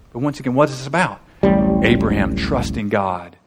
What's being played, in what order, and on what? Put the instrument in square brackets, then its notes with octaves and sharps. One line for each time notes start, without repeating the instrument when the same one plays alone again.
[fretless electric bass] D1 A1 G3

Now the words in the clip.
But once again, what is this about? Abraham trusting God.